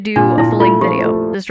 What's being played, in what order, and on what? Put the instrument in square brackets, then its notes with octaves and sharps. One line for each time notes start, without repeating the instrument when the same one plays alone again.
[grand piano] A#2 [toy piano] D4
[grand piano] A#2 [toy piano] E4
[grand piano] A3 [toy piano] F4
[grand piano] F3 [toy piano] G4
[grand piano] A3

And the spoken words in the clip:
do a full length video, just